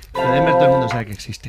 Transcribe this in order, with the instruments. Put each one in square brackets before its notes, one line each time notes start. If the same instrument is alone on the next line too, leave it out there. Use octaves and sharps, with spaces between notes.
[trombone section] C3 F3 A4 [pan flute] C5 [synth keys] F5 A5 B5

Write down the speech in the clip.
Lo de Denver todo el mundo sabe que existe.